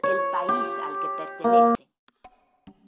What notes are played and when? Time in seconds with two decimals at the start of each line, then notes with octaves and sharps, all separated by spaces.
0.03 C#5
0.49 G4
1.44 A#3